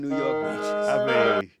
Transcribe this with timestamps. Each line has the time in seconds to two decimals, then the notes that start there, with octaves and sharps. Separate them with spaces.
0.11 D#3
0.43 G#3
1.07 A#3
1.16 G#3
1.23 G3